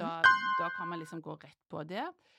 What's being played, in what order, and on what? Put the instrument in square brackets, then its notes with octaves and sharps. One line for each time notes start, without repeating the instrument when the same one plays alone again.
[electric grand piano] C6 F#6 G6